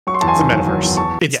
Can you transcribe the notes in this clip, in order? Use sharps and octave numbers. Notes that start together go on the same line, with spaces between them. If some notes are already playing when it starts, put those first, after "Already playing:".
F#3 C#6
C6
E2 A5
G#5 C6
D#3
F#1
F#3
E2
A5 C#6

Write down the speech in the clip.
It's a metaverse. It's Yeah.